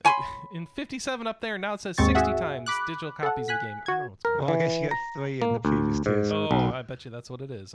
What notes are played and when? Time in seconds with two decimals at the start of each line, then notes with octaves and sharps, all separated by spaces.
0.05 C#5 G#5 B5 C6
1.98 D#2 G#2 C4 C#6 A6
2.15 F#4 G#4 E5 F#5
2.66 B5 D6 F#6
3.23 A4 F#5
3.48 G#5 F#6 B6
3.86 F#4 G#6
4.25 A#4
4.48 E3
4.91 A#5
5.42 A#3
5.65 D2
6.06 G#2
6.51 B1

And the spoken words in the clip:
Uh, in fifty-seven up there, now it says sixty times digital copies of the game. I don't know what's going on. Well. I guess you get three in the previous tiers. Oh, I bet you that's what it is.